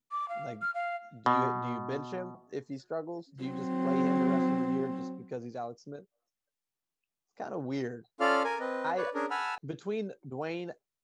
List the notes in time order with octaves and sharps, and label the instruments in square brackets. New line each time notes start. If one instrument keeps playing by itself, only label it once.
[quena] D6
F5
F6
F5
[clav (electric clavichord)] B2
[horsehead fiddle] F#3 C4
[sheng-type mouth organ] C#4 F4 A4 D5 F5 F6
A#4 G#5
C4 B4 D#5
B4 C#5 D5
C#4 D4 G#4 A#4
F#5 G#5 A5 B5 E6 F6